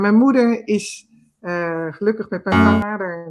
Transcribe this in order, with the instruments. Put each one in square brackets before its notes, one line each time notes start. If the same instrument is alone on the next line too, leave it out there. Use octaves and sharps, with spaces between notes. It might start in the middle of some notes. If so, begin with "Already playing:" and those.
[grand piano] F#2 [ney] A3